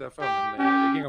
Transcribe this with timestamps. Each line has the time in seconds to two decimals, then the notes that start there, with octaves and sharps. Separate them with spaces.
0.21 G4
0.59 C#4 G4